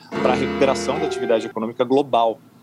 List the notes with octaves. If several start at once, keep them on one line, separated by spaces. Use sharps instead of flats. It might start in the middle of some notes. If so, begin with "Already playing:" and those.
E2 A#2 C#3 F3 G#3 A3
F#4 G4 F5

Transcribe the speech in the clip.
para a recuperação da atividade econômica global.